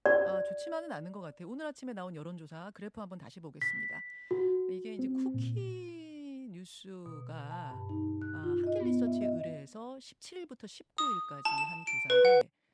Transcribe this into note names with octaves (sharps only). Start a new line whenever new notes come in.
D5
B6
F#4
C4
A#2
B2
A5
G2
D#4
F#6
F4
D#5
B3
E5
D#5
D#6
A5
E7
D7
B4
F#5